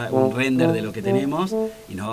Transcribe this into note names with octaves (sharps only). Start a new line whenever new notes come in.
C3
E3
G3
A3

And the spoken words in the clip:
un render de lo que tenemos y nos va